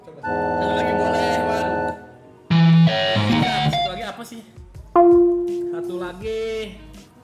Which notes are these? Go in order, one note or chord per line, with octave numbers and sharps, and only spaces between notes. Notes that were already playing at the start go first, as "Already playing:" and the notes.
E2 G#2 A5 F#6
E3
C#5 E5
G#2
A#3 D#4
D2 F#5
F5
F4